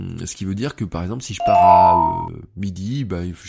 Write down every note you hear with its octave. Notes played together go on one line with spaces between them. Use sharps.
F5
E5
A5
B5
A#5